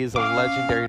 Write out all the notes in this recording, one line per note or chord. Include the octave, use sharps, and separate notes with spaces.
C#4 F5 D6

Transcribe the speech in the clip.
is a legendary